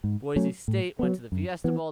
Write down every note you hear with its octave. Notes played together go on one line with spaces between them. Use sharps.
G#2
F#3 A3 C#4
A2
F#3 B3
F#2
E3 B3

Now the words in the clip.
Boise State went to the Fiesta Bowl.